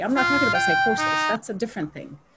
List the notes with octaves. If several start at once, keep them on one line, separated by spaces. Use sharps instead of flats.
F4
G5
D#4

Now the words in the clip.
I'm not talking about psychosis. That's a different thing.